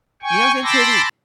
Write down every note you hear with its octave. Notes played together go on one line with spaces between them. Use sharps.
G5 G#5 C#6
A5 B5 C6 D6 E6 A#6